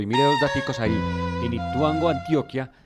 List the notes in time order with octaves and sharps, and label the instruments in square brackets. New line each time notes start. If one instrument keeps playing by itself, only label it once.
[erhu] A#5
C#5
[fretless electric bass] F2 [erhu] B4
[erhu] F5